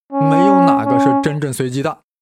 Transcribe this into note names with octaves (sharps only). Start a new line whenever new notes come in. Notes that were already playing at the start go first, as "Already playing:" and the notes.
C#4
C#4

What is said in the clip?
没有哪个是真正随机的。